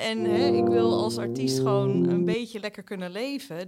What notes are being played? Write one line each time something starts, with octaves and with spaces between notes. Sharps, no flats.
G2 A#2 G3 A#3 F4
C3
F3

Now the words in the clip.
En hè, ik wil als artiest gewoon een beetje lekker kunnen leven.